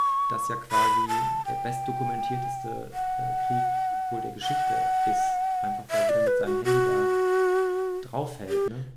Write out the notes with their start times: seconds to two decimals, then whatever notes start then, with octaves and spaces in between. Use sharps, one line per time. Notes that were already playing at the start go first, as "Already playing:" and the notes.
Already playing: C#6
0.72 B5
1.08 A5
1.46 G5
2.94 F#5
4.43 F#5
5.91 E5
6.09 D5
6.27 B4
6.46 F#4
6.65 F#4
8.49 G4